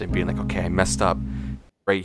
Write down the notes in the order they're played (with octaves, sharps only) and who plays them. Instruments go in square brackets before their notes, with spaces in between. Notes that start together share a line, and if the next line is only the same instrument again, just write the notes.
[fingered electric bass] B1 C3 G#3